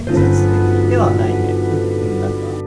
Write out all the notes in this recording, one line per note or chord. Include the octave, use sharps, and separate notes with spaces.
C#4 D#4 F4 C5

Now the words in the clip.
現実的ではないね。うんなんか